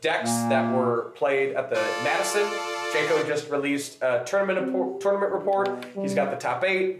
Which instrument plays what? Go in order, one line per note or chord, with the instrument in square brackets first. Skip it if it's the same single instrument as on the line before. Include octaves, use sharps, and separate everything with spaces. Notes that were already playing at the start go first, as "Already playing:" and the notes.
[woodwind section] A#2 A#3
[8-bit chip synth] F4 A4 D5
[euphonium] C4
G4
G2
B2
G3